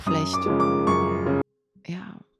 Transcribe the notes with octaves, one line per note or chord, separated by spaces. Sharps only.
F#2 D#6
D6
C#3 F3 G#3
D6
F#2 C#6
C#3